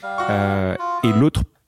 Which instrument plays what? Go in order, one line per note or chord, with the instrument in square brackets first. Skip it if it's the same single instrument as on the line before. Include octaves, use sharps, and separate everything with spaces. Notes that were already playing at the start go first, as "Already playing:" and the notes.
[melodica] G3 F5
[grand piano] F#4 C#6
[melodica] F4
B3 E5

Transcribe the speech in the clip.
Et l'autre